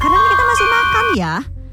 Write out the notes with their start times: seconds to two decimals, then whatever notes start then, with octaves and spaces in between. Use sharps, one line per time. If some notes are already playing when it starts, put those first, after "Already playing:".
0.01 C6 C#6 C7
0.16 D6 G6
0.56 F#6 D7 D#7 G7